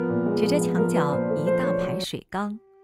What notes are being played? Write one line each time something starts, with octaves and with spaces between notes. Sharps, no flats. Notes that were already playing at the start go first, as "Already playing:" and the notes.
Already playing: F3 B3 A#4
A#2
G#3
F3
B3
F3 A#4
D4 B4
A#2 C5
A3 C5
F3 C5
D4 C#5
F#3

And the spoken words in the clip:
指着墙角一大排水缸，